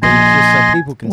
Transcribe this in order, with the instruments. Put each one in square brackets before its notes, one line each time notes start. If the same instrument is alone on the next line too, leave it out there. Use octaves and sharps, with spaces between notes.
[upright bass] A#1 [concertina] D#5 C6 [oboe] G#5